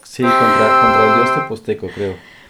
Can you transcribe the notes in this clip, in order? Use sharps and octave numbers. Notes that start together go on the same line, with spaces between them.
C3 G5 C6 E6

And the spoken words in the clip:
Sí, contra, contra el dios teposteco, creo.